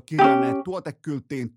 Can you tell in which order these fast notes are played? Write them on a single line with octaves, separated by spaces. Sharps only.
G4 D#4 C#4